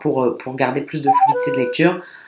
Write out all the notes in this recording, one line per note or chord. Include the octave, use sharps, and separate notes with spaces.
G5
B5
G5
A5
B4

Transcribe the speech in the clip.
pour, euh, pour garder plus de fluidité de lecture.